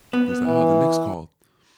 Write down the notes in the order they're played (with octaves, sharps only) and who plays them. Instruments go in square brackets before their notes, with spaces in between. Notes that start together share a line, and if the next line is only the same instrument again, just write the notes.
[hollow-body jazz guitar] B3
[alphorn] E3